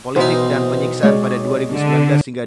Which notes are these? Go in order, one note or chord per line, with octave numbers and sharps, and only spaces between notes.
B1 E3 B3 D#4 E4 C5
G#3 C#5 D5
D3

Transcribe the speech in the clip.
politik dan penyiksaan pada 2019 hingga